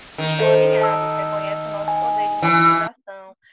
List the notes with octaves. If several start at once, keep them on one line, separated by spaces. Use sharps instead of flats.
D#3
A4 C5
A5 E6
G#5
E3